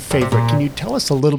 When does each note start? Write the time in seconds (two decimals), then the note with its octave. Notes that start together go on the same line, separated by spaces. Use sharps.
0.11 F2
0.21 C3
0.32 A#2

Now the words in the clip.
favorite. Can you tell us a little